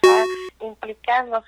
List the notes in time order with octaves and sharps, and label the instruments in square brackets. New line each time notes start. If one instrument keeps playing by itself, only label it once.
[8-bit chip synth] F#4